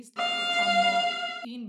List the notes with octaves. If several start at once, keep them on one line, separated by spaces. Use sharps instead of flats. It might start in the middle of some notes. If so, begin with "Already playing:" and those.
F5